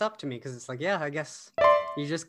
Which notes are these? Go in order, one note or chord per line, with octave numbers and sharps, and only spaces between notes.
D5 E5 C6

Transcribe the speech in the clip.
up to me because it's like, yeah, I guess you just